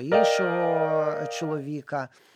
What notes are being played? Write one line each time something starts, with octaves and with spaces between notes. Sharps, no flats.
A#4 D5 D#5 F5 G5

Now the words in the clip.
іншого чоловіка.